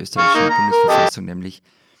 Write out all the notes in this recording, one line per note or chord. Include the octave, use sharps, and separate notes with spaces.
F5 C#6
A#3 D#4
A#5
A#4
G4 A4 D#5